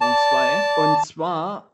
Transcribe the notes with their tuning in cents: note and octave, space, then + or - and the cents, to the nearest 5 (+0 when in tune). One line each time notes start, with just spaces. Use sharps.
D5 -20 A5 +0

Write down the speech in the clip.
und 2. Und zwar